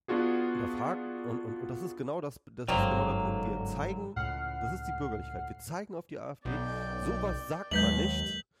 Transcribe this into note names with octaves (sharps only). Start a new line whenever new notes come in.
B3 D4 F4 F#4 G#4
G1 G#2 D3 D#3 F3 F#3 A#3 C#4
C#2 A2 F#5 F6 C7
B1 D5 G5
D#2 F#3 G#3 B4 G6 B6 F#7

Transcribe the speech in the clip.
da fragt, und, und, und das ist genau das, das ist genau der Punkt. Wir zeigen, das ist die Bürgerlichkeit. Wir zeigen auf die AfD, sowas sagt man nicht,